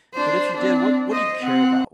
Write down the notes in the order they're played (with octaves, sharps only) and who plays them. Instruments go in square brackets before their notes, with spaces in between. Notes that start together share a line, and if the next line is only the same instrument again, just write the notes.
[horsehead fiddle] D4 C5
C4 D4
C5 D#5
C4 F#5